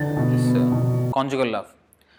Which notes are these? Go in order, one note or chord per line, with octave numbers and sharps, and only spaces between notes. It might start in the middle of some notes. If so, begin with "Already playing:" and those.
Already playing: D3 A6
B2
B3
B2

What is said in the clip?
this uh, conjugal love.